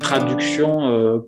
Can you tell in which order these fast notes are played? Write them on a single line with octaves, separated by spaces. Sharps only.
D3 F3 G3 B3 D4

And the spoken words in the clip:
traduction